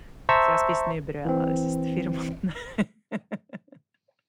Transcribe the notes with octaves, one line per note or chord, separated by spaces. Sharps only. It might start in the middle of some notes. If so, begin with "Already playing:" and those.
C5 E5 A5 A#5 C#6 E6
E3 C4